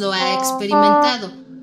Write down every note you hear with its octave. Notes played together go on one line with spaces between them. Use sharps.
C4
D4